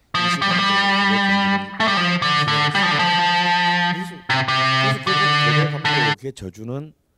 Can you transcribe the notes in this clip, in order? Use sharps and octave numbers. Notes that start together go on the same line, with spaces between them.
F3
G3
F3
G3
A3
G3
F3
D3
D3
G3
F3
D3
F3
C3
C3
D3
D3